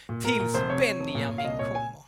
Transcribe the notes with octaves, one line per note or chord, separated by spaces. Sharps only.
A#2
A#2 A#4
A#2
F1 C5
C3 C#5
C3
F1
A#2
A#2
F5
C2 D#5
A#2 C#5
G#5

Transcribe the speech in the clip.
tills Benjamin kommer.